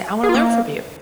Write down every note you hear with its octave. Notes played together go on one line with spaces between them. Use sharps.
G#4
F4
A#3